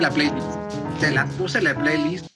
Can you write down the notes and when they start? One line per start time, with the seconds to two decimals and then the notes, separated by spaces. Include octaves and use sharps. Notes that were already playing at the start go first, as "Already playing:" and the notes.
Already playing: F#3
0.09 D2 D3
0.24 E2 E3 G#3
0.73 D3
0.85 E2 E3
1.00 D2 D3
1.10 D3
1.15 C#2 C#3
1.75 D2 D3 E4
2.06 E3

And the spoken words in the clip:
en la playlist. Te la puse en la playlist